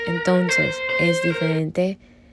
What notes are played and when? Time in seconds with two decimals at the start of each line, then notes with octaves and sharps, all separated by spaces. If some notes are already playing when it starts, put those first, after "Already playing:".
Already playing: A#4
0.49 C5
0.90 C5
1.30 A#4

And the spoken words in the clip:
Entonces es diferente